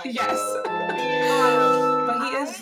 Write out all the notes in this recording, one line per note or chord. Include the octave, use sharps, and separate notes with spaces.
G#2 C5 E6
F3 G#3 A5
D#3 C4 B4
E6